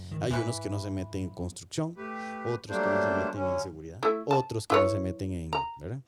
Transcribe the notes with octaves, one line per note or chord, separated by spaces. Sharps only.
D#3
G#2 E3 B4
A3 G4 B4
F#3 G3 A3 A#3 D4 C5
D3 F#3 C#4
A3 E4
A5
E4 B4 C#5
A#5